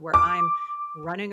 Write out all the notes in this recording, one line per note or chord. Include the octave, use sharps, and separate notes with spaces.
D6